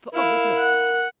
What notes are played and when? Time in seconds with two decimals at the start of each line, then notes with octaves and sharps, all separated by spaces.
0.14 E4 A#4 F5
0.58 F#5